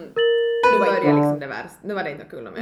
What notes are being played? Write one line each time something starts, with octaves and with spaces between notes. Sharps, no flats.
A#4 A6 F#7
B4
D3